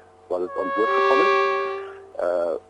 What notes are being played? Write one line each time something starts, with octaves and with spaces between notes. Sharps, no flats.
C#5
G4